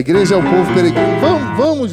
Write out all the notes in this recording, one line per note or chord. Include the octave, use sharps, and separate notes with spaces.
C#2
C#3 G3
A#2
G#3 E4 G4
G#2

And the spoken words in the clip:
igreja é o povo peregrino. Vamos, vamos